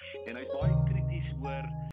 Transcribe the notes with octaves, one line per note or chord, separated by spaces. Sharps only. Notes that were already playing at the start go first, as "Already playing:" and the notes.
Already playing: F2 C5 C#5
G#4
A#4
C5
C#5
C#2 C3 D#3 D#5
G#5